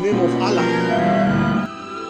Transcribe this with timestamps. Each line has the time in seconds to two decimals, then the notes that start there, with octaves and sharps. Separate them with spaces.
0.12 B2 A#3 C#4 F4
0.57 F3 A#4
0.89 E2 G3 E5 F5
1.27 D2 A#2 E4 F6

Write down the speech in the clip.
name of allah.